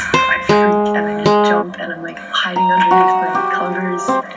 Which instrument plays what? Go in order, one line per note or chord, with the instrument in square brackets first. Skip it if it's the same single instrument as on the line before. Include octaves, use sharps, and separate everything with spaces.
[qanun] C5
G#3
G#3
[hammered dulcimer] A#5
F#4
G4
C4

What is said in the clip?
I freak and I just jump and I'm like hiding underneath my covers